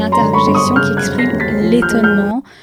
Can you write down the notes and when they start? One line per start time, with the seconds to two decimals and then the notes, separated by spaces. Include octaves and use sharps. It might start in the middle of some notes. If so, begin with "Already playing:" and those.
Already playing: F#2
0.12 A#5 C6
0.19 D3
0.33 B5 C#6
0.48 G1
0.55 C#6 D#6
0.76 C#3 F6 G6
0.97 F#6 G#6
1.04 F#3
1.18 A#6 C7
1.33 D#2
1.40 A6 B6
1.62 F3
1.82 F6 G6
1.90 G#3
2.04 F6 G6